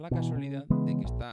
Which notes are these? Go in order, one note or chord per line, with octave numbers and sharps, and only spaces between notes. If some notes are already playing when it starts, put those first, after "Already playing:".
B2 E3
C#3
C#3 E3 G#3 B3
A#1